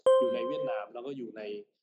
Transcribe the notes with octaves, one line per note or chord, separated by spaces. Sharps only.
C5